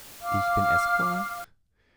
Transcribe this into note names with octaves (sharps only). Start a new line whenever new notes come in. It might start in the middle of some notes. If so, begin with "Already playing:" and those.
F5 D6 F6